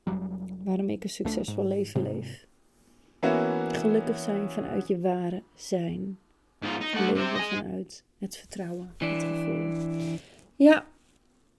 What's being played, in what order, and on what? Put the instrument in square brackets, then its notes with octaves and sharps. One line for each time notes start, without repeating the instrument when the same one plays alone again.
[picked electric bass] F1 B1 F#3 G3
C#2 A3 D4
G#2
G#2 C3
[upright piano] E3 A#3 B3 C#4 E4 F#4
[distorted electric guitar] G#2 F4
D#4
A3 F#5
C3 C5
D#5 G#5
[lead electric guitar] E3 D4